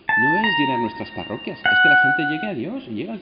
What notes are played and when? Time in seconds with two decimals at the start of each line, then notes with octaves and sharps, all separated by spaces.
0.09 A5
0.44 A#5
1.66 F#5